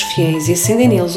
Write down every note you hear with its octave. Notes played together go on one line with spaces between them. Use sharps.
C#3
D#3
A#2
A#2
A#2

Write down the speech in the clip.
fiéis e acendei neles